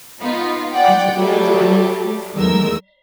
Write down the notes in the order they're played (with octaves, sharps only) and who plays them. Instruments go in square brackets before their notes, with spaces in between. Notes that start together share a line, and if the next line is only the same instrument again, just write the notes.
[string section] B3 D#4 F4
D5 F#5 G5
F#3 G3 A3
E2 D#3 G#3 A3 A#4 E6